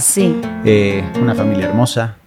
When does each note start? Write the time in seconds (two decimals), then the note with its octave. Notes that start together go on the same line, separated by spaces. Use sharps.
0.19 F2 A#3
0.42 F2 A3
0.66 C#3 G#3
0.90 F3 G#3
1.14 C#3 A#3
1.37 F3 C#4
1.61 F2 D4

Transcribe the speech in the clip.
Sí. Eh, una familia hermosa.